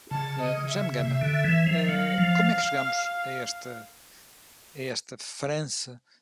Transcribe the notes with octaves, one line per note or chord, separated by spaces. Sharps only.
C#3 A5
D#5
E5
C3
D3
E3
F3
F#3 F5
F3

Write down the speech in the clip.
Uh, Jaime Gama, uh, como é que chegamos a esta, a esta França